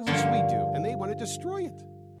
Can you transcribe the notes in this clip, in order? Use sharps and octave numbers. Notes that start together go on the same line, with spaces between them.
G2 D3 F3 A#3 C#5 G5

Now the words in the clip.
of course system. we do, and they want to destroy it.